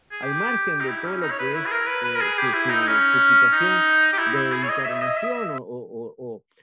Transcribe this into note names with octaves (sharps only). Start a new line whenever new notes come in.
G#4
G4
D#4
E4
C#4
D#4
C#5
B4
E4
G#4
A#4
B4
B4
A#4
G#4
G4
E4
D#4
C#4
D#4
G4
E4
E4
G#4
C#5
D#5
D#5
E5
D#5
E5
E5